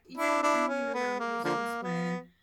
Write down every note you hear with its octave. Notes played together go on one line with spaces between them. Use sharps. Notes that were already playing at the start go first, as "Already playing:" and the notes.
D4 E4
D4 E4
C#4
B3
A#3
D3 F3 A#3
B3